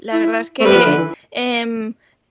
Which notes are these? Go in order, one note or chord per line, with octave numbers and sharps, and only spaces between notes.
E4
A3
G3 B4
F3
D3
E3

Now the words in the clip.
La verdad es que em,